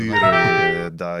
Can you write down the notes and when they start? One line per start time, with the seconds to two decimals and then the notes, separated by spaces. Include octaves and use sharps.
0.13 A#5
0.23 E5
0.32 G4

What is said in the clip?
дыры, да?